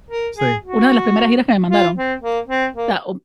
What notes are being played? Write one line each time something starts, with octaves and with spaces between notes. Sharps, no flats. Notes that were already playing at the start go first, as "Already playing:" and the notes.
A#4
G#4
F#4
F4
C4
A#3
C4
A#3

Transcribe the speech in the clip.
Sí, una de las primeras giras que me mandaron. O sea,